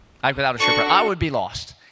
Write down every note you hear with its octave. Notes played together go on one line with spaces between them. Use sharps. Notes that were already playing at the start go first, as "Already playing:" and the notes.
D4 F#4 A4 C#6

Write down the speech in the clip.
like without a Sherpa. I would be lost.